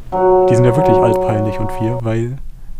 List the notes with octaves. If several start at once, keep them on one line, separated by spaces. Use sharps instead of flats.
F#3
F#3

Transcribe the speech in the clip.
die sind ja wirklich altpeinlich und vier, weil